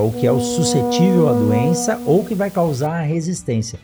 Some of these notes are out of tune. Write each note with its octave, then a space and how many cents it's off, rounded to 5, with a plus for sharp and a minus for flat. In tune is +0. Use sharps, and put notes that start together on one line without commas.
B3 -35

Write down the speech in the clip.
ou que é o suscetível à doença ou que vai causar a resistência?